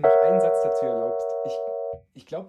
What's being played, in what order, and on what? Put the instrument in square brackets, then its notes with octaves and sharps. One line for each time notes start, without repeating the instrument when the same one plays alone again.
[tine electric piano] A#4 C#5 E5 F#5